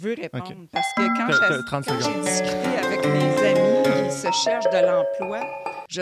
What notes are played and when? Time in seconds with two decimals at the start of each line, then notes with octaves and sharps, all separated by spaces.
0.76 G5
0.97 A#3
1.32 F6
1.88 A4
2.04 D4
2.26 F#3
2.64 F2
2.83 C5
3.03 D3
3.20 C4
3.37 C5
3.55 G#3
3.84 C#3
4.26 A#5
4.46 E5
4.65 C#5
4.83 C#5
5.22 A5
5.41 A5
5.66 A5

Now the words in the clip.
veux répondre. Parce que quand, T'as- j'ass- t'as 30 quand secondes. j'ai discuté avec mes amis qui se cherchent de l'emploi, je